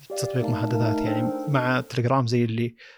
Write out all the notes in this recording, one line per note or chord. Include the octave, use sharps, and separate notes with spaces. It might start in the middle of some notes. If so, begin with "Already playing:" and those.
G4 D5 F5
A3 D#4 A#4 F5 A5
A3 D#4 A#4 F5 A5
D4 A4 C5 G5